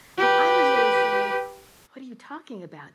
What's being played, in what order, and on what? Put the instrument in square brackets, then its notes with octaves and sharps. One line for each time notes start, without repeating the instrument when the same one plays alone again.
[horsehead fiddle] G4 B4